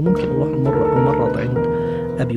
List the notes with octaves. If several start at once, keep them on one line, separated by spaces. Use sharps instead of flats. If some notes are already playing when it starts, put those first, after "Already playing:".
D2 A#4
D#3
D2 A4
A#4
A4
D2 A#4
B2 B4
E2 A#4
B2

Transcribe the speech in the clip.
ممكن أروح مرة أمرض عند أبي